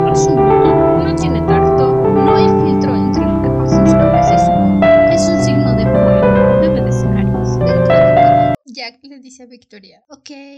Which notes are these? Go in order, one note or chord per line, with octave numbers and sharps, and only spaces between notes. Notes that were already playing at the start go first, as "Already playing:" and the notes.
Already playing: C3 E3 G4
D2
D2 G4
A4
D2 E4
E4
E2
E2
E2 G4
C3
G2 A4
G4
G2 A4
G2
G2
C2 E4
C3
C2 E4
E4
E3 D5
F5
F3 F5
G2
G2 E5
G2
B2
C2
C5
C2 D5
D5
C2 B4
C5
C2
B2
C2
B2
F2 D5
C5
D5
D3 E5
D3 F5